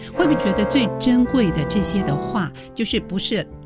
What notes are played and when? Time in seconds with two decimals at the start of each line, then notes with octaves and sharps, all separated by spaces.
0.15 A#3 C#4 D#4 C5
0.70 C2 A3
1.24 A#1 D#2 F3 G4 B4
1.57 E3
1.98 G3 A3 F#4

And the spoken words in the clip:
会不会觉得最珍贵的这些的话，就是不是